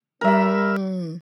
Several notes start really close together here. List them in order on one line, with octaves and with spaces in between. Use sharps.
A#4 E5 B5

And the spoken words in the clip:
Mm.